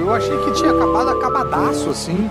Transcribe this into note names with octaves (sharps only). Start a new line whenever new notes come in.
G4 B4 D5 E6
D6
E4 B4 D5 D6
C6
F#4 A4 C5 D6
E6
D4 A4 D5